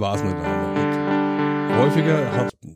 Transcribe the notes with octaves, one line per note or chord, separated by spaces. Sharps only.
D3
G3 D4
D3
G3 D4
D3
G3 D4
D3
G3 D4